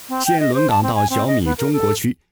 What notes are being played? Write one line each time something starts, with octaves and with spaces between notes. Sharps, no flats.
C4
G5
D#5
C5
A5
C4
G#5
C4
D#5
B3
A#4
A4